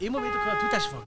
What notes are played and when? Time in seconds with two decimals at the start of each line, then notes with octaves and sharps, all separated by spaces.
0.18 G#4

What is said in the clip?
immer wieder gehört, du, das ist